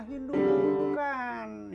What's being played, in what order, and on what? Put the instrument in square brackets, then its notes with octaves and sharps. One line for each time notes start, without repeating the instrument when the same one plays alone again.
[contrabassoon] D3 [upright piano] G3
[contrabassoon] C#3
D3
D3